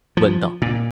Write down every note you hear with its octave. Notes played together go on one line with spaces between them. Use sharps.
F3
A#2